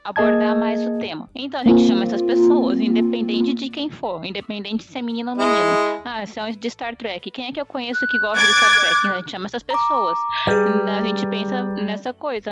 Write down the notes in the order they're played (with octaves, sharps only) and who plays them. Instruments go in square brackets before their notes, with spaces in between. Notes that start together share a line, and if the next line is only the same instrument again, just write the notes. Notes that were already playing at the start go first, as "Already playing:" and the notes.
[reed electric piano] A#3 G#4 D#5 A5 G#6
[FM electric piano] A#3 C4 F4
[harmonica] G#3 E4 D#5
[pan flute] F#6
[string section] D6 G#6 A6
[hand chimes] A#5 D6
[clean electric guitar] G3 [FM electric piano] G#4 B4